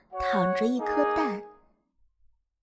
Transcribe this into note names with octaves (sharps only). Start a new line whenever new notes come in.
F#4 C#5 F#5
A#3 D#4 G#4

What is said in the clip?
躺着一颗蛋。